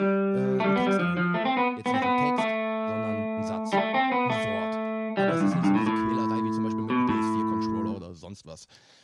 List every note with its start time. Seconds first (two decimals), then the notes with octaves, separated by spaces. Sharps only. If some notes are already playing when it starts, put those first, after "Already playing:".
Already playing: G3
0.60 A3
0.64 G3
0.76 B3
0.87 G3
0.99 F3
1.17 F3
1.34 A3
1.45 C4
1.57 B3
1.86 B3
1.94 C4
2.02 B3
2.38 A3
3.73 G3
3.77 A3
3.94 C4
4.12 B3
4.30 A3
5.17 G3
5.28 E3
5.40 G2
5.52 F2
5.63 G2
5.75 A2
5.86 A2
6.90 B2
7.09 A2